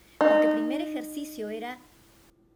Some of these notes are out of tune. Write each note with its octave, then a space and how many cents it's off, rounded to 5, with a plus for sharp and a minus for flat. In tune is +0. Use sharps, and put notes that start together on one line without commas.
D#4 -25